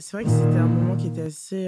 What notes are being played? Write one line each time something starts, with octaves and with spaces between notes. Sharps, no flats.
A#2 D#3